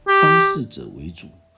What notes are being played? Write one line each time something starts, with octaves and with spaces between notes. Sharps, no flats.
G4